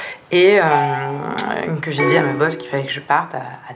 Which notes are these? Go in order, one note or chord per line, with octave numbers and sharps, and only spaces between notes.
F#5 G5 A5
D4 F#4 B4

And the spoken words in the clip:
et euh, que j'ai dit à ma boss qu'il fallait que je parte à, à